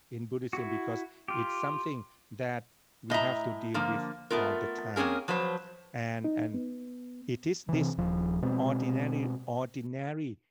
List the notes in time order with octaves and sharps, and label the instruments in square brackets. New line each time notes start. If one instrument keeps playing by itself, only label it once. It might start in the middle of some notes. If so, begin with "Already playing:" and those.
[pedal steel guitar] E4 F#4
F4 G4
[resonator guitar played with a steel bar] A2 D#5 E5 A#5
D3 F3 A#3
A3 B3 F4 A#4
A#3 C4 C#4 G#4 A#4
F3 F#3 B4 C5
[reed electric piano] D#4
B3
[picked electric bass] C3 E3
D#1 F3
B2 G#3 C4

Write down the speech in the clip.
in Buddhism because it's something that we have to deal with all the time. And, and it is this ordinary, ordinary